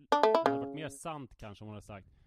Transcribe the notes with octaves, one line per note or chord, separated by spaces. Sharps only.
D4
A3
E4
C#3